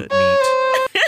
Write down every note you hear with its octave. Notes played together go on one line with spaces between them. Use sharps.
C#5
C5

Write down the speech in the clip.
goat meat.